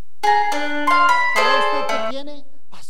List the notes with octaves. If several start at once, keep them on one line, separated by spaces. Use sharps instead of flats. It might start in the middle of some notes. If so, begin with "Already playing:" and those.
G#4 A#5
D4
F5 C6
B5
G#4 A4 C5 D5
A3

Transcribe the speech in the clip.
¿Sabrá usted qué tiene?